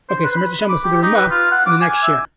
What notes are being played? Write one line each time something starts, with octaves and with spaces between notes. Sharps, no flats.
C5
B4
B5
D6
G4
D#4
B4
F4
F#5
D6
G#5
E5